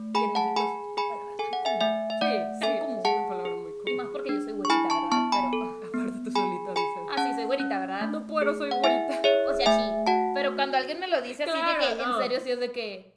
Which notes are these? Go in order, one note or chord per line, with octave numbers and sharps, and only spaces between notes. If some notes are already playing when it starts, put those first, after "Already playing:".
Already playing: A3
G#4 G#5 B5
F#5 A5
G#4 G#5 B5
G#4 G#5 B5
A4 G#5
F#5
E5 G#5
A3 E5 G#5
E5
A3 D5 F#5
A4 E5 G#5
G#4 F#5 A5
G#4
G#4
D4
C#6
E4 G#5 B5
A5 C#6
B3 A5 C#6
G#5 B5
A4
B3
G#4 G#5 B5
G#4 G#5 B5
C#4 F#5 A5
C#4
A3
G#4
F#5
E4 E5 G#5
G#4 C#5 E5
A3 E5 G#5
F#4 F#5 A5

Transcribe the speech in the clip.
Y en México es una palabra tan común. Sí, tan sí, común. es una palabra muy común. Y más porque yo soy güerita, ¿verdad? Pero... Aparte tú solita dices. Ah, sí, soy güerita, ¿verdad? No puedo, soy güerita. O sea, sí. Pero cuando alguien me lo dice así de que, en serio, sí es de que,